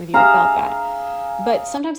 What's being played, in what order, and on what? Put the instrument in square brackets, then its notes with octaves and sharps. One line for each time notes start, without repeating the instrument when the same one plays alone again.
[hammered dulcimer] G#4 E5 F5 A#5